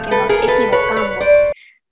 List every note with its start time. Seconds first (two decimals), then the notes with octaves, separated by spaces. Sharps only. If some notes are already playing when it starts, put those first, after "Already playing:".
Already playing: C3 F3 A3
0.11 A4 B4
0.29 G#4 A#4
0.48 A4 B4
0.72 B4 C#5
0.96 B4 C#5
1.21 C5 D5